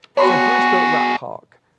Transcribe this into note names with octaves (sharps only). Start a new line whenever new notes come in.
B3 D4 F#4 G#4 C#5 B5 C6